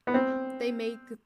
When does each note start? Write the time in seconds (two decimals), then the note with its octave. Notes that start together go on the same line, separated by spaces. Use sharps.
0.07 B3
0.14 C4